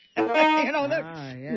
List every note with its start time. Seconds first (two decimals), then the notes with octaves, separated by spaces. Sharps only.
0.18 A2
0.26 A#3
0.34 D#4